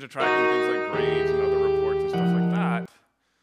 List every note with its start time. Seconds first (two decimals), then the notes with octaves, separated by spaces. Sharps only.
0.20 D#4 F#4 A#4
0.93 D#2 E4 G4 G#4
2.13 F3 E4 A#4 D5 D#5 F#5